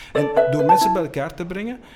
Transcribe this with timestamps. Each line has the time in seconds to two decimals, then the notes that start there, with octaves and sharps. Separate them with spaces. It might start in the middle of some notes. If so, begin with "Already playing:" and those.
0.15 A4 D5
0.36 B4 E5
0.59 B4
0.69 A5
0.81 E4